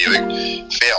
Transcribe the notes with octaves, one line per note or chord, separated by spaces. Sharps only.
G3 A#3 F4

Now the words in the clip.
er jo ikke fair